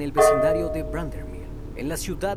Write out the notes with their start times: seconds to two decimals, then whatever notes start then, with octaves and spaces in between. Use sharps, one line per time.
0.17 A4 D#5 E5 F#5 C#6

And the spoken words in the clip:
el vecindario de Brandermill, en la ciudad